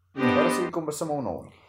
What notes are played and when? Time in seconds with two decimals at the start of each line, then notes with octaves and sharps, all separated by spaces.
0.17 B3 D4 G4 C5 D#5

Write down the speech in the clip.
Mm. Ahora sí conversamos uno a uno.